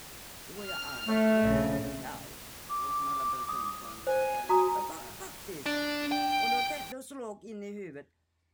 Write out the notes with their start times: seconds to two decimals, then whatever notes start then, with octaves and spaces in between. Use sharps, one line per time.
0.63 F6
1.07 A3
1.46 A#1 C#3
2.69 D6
3.49 D#6
4.07 C5 G#5
4.49 F#4 A#5 D#6
5.66 D4
6.12 G5